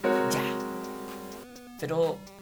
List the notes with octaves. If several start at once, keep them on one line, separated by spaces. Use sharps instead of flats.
G#3 C4 F#4 A#4 C#5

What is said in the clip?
Ya. Pero